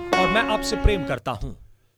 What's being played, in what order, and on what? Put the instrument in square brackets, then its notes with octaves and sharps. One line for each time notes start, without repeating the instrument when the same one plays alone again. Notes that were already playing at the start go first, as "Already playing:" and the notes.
Already playing: [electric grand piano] F4
[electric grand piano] C#4 [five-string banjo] F#4
[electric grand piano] C#4
C#4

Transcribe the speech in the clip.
और मैं आपसे प्रेम करता हूं